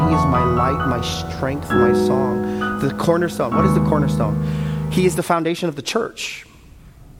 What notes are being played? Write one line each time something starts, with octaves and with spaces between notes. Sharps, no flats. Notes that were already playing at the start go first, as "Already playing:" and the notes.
Already playing: F#1 E2 C#3 E3 B5 D#6
A5 C#6
B5 D#6
C#6 E6
D#6 F#6
G#2 F#3 B3 E6 G#6
D#6 F#6
D#2 C#3 G#3 B3 C#6 E6